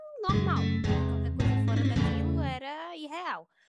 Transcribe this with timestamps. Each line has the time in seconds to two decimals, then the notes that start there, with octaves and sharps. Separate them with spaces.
0.29 F#2 C#3 G#3
0.56 A3
0.84 E2 C3 G#3
1.40 G#2 C4
1.68 C4
1.76 C#4
1.85 C4
1.96 E2 C#3 A3